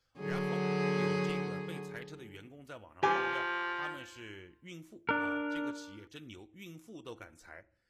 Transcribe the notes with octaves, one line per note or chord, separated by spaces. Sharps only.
D3 F#3 G#4
F3 G4 G#5
D4 A#4